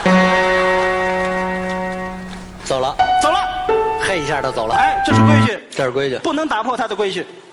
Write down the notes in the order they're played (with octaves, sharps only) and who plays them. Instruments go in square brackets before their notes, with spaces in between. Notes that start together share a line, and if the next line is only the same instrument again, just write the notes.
[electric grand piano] F#3 F#4
[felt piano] F#5
A4
G5
A2